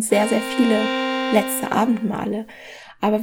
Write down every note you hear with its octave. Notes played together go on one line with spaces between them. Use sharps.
C4 A#4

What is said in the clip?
sehr, sehr viele letzte Abendmale. Aber